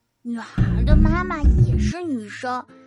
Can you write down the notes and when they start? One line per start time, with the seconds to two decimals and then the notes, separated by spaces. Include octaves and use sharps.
0.58 A#1
0.89 D1 C#2
1.04 D4
1.43 D2 F4
1.58 A#2
1.72 C#2 F4